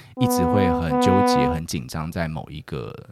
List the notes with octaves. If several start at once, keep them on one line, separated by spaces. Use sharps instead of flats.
B3
B3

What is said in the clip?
一直会很纠结、很紧张在某一个